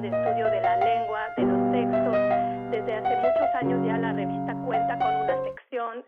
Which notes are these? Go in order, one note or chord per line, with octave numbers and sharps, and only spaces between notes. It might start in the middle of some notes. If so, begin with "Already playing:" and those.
Already playing: A#2
D#5
F5
E5
F5
F5
B2 G3
E5
D#5
F5
F#5
E5
E5
F5
C#3 F#3
F5
F#5
C5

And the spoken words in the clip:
de estudio de la lengua, de los textos. Desde hace muchos años ya la revista cuenta con una sección